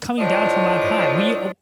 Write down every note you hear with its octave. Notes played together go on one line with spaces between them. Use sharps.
A2 F3 D4 C#5 D#5